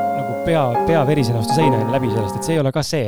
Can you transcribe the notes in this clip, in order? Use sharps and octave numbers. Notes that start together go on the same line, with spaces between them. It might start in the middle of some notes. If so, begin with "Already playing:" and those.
Already playing: G#2 C#4 F5
C#4
G3 G#5
A#3
G#5
C3 A#5
G3